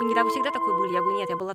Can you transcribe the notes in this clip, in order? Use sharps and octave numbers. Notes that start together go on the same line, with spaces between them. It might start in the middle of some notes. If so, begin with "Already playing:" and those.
Already playing: A4 C6
E4
B4